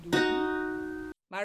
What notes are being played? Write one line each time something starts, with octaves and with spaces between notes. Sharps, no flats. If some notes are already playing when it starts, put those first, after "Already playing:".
D#4 F#4